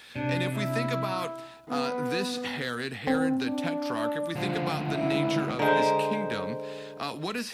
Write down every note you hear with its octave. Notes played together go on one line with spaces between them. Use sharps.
C3 D4
E4
B3
C4
D4
C#2 D3 F3
E4
D3 G#3 A#4 C5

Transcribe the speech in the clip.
And if we think about uh, this Herod, Herod the Tetrarch, if we think about the nature of his kingdom, uh, what does